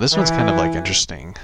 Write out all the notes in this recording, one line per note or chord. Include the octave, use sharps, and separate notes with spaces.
E3